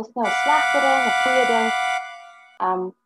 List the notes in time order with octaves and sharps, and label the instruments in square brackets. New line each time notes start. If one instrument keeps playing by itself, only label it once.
[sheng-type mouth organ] F5 F#5 B5 D6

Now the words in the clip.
is dit nou 'n slegte ding, 'n goeie ding. Um